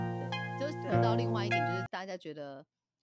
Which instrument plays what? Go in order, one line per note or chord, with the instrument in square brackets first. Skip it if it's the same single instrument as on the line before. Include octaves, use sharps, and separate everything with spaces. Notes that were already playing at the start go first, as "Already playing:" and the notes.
Already playing: [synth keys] A#2 F3 G5 A#5
G#5 C6
A#2 F3
F5 G#5